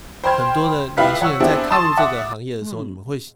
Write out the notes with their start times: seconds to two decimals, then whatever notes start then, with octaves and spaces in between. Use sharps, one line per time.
0.24 C5 G5 B5 C6 F6 G#6
0.97 C#2 E4 B4 F5 G5 B6
1.21 C#5 F#5 C#6 E6
1.40 B3 C4 D4 E4 G4 G#4
1.70 A5 C6 C#6 D#6 A6 E7
1.97 E5 F#5 D6